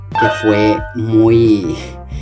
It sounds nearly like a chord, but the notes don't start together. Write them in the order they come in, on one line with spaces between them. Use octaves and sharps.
A5 G6 F#6 D#5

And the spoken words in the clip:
que fue muy,